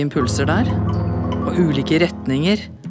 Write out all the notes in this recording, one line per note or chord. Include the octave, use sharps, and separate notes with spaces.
E2 G#2 F3